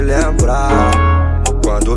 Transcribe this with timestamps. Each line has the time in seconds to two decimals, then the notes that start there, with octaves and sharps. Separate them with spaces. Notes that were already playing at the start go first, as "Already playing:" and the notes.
0.15 E4
0.69 G#2 A3 C#5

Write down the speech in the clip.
lembrar. Quando